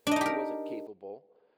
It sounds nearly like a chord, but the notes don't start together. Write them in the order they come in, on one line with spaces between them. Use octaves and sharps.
D4 D#5 D#4 G4 A#4